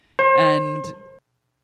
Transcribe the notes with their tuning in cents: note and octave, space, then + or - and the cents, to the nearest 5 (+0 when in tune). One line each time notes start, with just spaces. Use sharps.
C5 +35